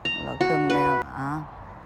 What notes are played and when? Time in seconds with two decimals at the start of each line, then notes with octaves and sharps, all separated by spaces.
0.05 A#5
0.41 F#4
0.70 B4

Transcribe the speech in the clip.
老客没有啊？